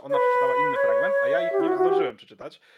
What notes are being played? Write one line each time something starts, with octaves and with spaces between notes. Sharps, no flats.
C#5
B4
C#5
E5
G4
E4
F#4
F#4
G4